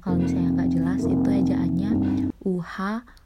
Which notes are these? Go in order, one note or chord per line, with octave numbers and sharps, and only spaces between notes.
F2 C3 D#3 A#3
F2 C3 D#3 A#3
G2 G3 C4 D#4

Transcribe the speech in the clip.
kalau misalnya nggak jelas itu ejaannya uha